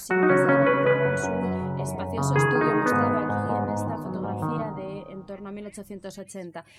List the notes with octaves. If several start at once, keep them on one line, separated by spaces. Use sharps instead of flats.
F#3 F#4
D#4
C#3 C#4
C#3 C#4
C#3 B4
C#3 B4
F#2
F#2
F#3
C#3
F#2
F#2
C#3
D#3 G#4
D#3
D#4
D#3
B3
G#2
D#3
G#2
G#2
G#2
D#3
F#3
G#2
D#3